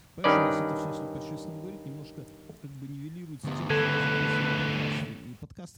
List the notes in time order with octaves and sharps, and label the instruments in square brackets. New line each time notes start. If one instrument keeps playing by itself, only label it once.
[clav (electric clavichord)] G2 D#3 C#4 B4 D5
[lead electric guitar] D2 B3
[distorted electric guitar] D3 E3 [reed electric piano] A4 G#6 [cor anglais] B4